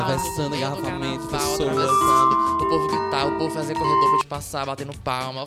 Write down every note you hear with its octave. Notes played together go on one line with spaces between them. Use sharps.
G4 A#5
A3
E4
A3
G4
A3
E6
D6
E4 C6
A3
G4
A3 A#5
E4
A3
A#5
G4 C6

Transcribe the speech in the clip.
Atravessando engarrafamento, carnaval, pessoas. atravessando. O povo gritar, o povo fazer corredor pra te passar, batendo palma.